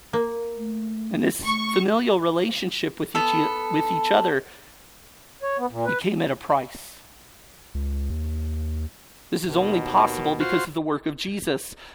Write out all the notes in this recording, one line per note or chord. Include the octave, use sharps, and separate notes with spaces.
A#3
A3
A3 C#6
B3 A4
C#5
B3
A#2
B4
C#2
D#2
D#2 B2 D#3
F4 F#4 C5